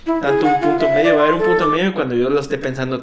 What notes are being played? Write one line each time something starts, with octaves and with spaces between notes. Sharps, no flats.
E4
G#4
F#5
F4
E5
D5
C6
A4
D6